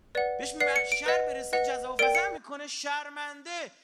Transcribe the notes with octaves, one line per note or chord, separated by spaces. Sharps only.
B4 D5 F#5
B4 D5 F#5 C7
C#7
D7
B4 D#5 F#5
B4 D#5 F#5
A#4 D5 G5 D7
C#7